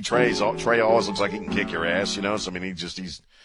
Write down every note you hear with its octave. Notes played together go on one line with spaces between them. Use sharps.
E2 F#3 A3 C#4 D4
G3 G#4 A4
F#2 A2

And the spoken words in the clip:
Trey's Trey always looks like he can kick your ass, you know. So I mean, he just he's